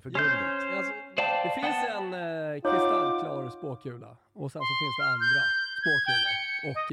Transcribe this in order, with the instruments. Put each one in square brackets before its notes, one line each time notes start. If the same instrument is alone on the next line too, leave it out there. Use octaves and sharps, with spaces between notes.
[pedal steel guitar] C#4 C5 G6
C5 D5 F5 G5 A5
B3 F#5 G5 A5
[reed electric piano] D#4 F#5 [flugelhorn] F4 [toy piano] C#5 [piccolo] D6
[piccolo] C6
F6
G6
G#6
G5
C#7
D#5